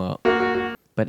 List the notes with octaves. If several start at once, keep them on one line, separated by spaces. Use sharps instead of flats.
A#3 F#4
F#4
F#4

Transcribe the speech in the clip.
up, but